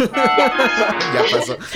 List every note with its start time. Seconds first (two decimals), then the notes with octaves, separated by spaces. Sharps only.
0.13 D4 E5 F#5
0.52 D#4 F4 D#5 F5 G#5
0.90 A#2 C#3 F#3